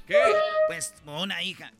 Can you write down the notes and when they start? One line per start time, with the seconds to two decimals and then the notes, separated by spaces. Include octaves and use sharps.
0.14 D5
0.20 E5
0.26 G#4
0.32 D#5